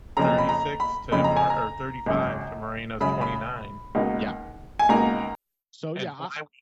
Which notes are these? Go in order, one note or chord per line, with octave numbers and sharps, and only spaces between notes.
F#1 F2 C#3 A#5
B5
A#5
B5
F#1 F2 C#3 B5
A#5
G#5
A#5
G#1 F#2 C#3
G#1 F#2 C#3 B5
B5
C#2 B2 A#3 D#4
G#5
C#2 B2 A#3 D#4 A#5